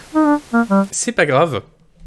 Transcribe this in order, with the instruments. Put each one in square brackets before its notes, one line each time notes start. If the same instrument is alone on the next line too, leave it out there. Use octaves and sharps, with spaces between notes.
[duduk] D#4
D4
A#3
G3